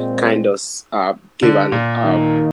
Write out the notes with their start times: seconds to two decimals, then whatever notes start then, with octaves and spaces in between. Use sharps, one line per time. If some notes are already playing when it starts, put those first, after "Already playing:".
Already playing: A#2 G#3 C4
1.43 D3
1.72 A#2
2.03 D#3 A#3 D#4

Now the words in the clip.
kind of uh, gave an uh,